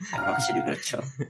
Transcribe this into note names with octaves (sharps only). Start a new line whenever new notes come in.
F5 F#5 A#5 F6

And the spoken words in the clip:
네, 확실히 그렇죠.